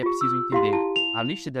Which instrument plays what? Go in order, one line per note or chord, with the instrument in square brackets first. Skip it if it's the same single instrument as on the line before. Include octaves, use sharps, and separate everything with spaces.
[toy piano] F4 G4
[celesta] E6
[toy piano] E4 F5 C6 [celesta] G4
[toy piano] E4 A5
[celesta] F7